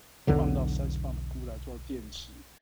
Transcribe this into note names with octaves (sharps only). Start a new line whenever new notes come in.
B1 E2 D3 F#3